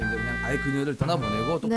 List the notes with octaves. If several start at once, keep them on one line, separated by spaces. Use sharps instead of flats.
A#1 G5
G4
C3 D#3 F3
E1 D5